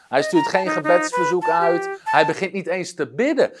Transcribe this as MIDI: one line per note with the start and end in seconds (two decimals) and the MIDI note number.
0.18 0.32 75
0.34 0.47 82
0.53 0.63 81
0.65 0.80 63
0.84 1.07 63
1.12 1.30 71
1.42 1.59 81
1.61 1.94 67
2.06 2.28 81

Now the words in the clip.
Hij stuurt geen gebedsverzoek uit. Hij begint niet eens te bidden.